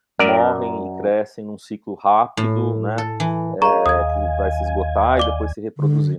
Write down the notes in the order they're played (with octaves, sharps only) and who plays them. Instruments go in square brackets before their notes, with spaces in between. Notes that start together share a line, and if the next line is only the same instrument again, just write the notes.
[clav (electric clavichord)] F#2 A#4 D5
[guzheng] A2
A4
E3
[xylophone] G#4 A#5 C#6 [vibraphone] D#5 F5
[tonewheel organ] D#2 G#5 [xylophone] D#6 G#6
[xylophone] D5 D6 G7
[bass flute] D3